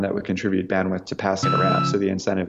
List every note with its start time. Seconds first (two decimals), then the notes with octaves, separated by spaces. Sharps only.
1.43 C#3 F3 E6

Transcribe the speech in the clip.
that would contribute bandwidth to passing it around. So the incentive